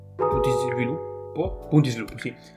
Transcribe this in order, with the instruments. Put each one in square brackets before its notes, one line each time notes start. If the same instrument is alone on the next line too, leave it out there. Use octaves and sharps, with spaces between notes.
[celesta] F#4 G#4 B4 G#5 A#5 D#6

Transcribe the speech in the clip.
punti di sviluppo. Punti sviluppo, sì.